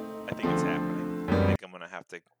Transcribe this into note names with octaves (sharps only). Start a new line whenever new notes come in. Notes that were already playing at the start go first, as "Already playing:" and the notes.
Already playing: A3 C4 D#4
D3 F3 A3 C4
F#2 D#3 G3 B3